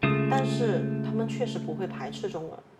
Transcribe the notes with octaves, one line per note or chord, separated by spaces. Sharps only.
C#3 G#3 A3 F4 D#6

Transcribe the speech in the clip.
但是他们确实不会排斥中文。